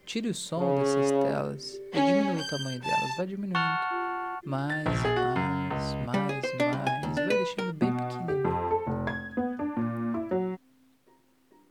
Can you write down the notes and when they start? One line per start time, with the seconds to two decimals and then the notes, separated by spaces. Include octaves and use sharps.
0.58 C#3
1.93 C#4
2.39 G6
2.83 A5
3.55 F#5 A5 C#6 F6
4.70 A6
4.86 A#1
5.04 G#4
5.16 F#4
5.36 F#2
5.71 C#2
6.14 G3
6.29 G#4
6.43 C5
6.60 D4
6.73 C2
6.87 G#5
7.03 D#2
7.17 D4
7.30 B4
7.58 A#4
7.82 B2
8.28 G4
8.45 F2
8.71 A4
8.87 F1
9.07 G#6
9.37 B3
9.59 D4
9.77 A#2
10.14 E4
10.31 F#3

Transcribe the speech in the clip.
tire o som dessas telas e diminua o tamanho delas. Vai diminuindo mais e mais, mais e mais, e vai deixando bem pequenininho.